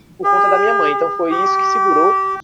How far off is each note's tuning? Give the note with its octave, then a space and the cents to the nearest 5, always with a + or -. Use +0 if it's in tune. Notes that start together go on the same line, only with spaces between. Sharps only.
G4 +45
G4 -25